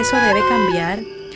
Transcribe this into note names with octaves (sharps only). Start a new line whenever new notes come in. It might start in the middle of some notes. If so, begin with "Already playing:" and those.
Already playing: B4
G#5
C5 C6
B5
G#5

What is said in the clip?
eso debe cambiar